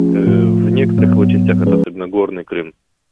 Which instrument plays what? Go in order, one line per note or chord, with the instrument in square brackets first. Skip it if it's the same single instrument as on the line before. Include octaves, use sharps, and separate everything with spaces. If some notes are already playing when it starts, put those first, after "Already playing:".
Already playing: [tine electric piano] F3 A3 C#4 F4 G#4
A2 F3 A3 F4
G#2 F#3 B3
F3 G#3 C#4 G#4 B4